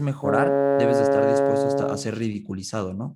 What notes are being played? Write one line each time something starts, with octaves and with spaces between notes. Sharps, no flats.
C#3